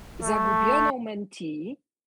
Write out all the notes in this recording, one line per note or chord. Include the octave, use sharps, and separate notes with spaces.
A3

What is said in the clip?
zagubioną mentee,